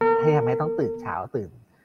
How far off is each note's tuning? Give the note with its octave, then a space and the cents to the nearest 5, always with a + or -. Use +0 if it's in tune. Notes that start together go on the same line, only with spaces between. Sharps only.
B3 -30 A#4 -40